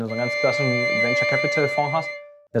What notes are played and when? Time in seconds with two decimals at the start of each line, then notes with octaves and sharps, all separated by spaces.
0.14 D5 C7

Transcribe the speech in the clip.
du so einen ganz klassischen Venture Capital Fonds hast, der